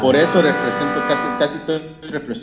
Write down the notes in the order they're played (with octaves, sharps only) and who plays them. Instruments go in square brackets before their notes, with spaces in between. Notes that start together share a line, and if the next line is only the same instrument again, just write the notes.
[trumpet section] G3 B3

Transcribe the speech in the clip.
por eso represento, casi, casi estoy